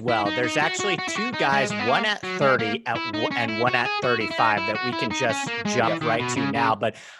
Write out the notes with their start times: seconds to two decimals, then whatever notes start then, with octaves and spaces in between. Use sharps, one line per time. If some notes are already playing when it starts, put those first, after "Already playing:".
0.08 E4
0.26 D#4
0.43 D#4
0.62 F#4
0.80 F#4
0.98 F#4
1.08 E4
1.15 F#4
1.34 D#4
1.52 G#3
1.70 G#3
1.79 B3
1.88 A#3
2.23 F#3
2.41 G#3
2.59 A#3
2.96 E4
3.14 D#4
3.31 C#4
3.49 E4
3.68 F#4
3.85 G#4
4.04 F#4
4.21 E4
4.31 E4
4.39 D#4
4.58 E4
4.75 F#4
4.93 E4
5.11 D#4
5.29 C#4
5.47 A#3
5.65 G#3
5.83 E3
6.01 D#3
6.19 B2
6.36 C#3
6.55 C#3